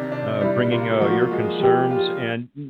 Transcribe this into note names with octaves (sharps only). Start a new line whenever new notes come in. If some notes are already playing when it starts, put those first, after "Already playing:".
Already playing: C3 D#3 D4
D4
G3 E4
A#3 F4
F3 F#4
G#3
F3 G4
F4